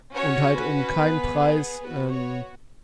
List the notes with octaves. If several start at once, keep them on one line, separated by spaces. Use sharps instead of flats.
C#4 F#4 C#5
B4
B3 G#4
B3 F#4 B4
C#5